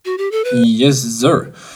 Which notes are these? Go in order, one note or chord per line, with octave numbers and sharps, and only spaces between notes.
F#4
G4
A4
B4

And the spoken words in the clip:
Yes, sir.